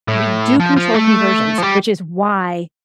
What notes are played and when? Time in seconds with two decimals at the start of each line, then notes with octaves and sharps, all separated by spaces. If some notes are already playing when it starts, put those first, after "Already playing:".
0.08 A2
0.60 F3
0.77 F3
0.94 A3
1.58 F3
1.62 G3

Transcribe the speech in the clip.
We do control conversions, which is why